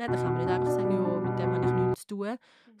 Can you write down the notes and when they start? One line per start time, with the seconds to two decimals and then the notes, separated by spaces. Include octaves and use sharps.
0.08 B2
0.26 B2
0.46 B2
0.66 D4
0.85 G3
1.05 D4
1.24 B2
1.44 B2
1.63 B2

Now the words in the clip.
Dann kann man nicht einfach sagen, ja, mit dem habe ich nichts zu tun, mhm.